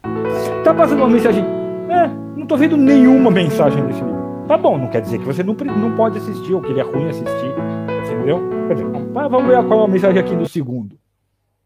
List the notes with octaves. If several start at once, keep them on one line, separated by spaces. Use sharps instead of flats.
A2 E3 F#4
A4
B4
E4
F#4
F#4
A2 E3
B4
A3
B3
A4
F#4
B2 F#3 E4
A2 E3 C#4
A2 E3
A3
A3
B2 F#3
A3
C#4
A2 F#3 E4
C#4
B3
C#4
A2 F#3
E4
B2 F#3
A2 E3 F#4
B2 F#3
A4
A2 E3 B4
C#5
A2 E3
B4
B4
A4
B2 F#3 F#4
F#4
A3
A2 F#3 B3
C#4
B2 F#3 B3
B2 F#3 B3
B3
A3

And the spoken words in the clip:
Está passando uma mensagem. É, não estou vendo nenhuma mensagem nesse nível. Tá bom, não quer dizer que você não, não pode assistir, ou que ele é ruim assistir, entendeu? Quer dizer, vamos ver qual é a mensagem aqui no segundo.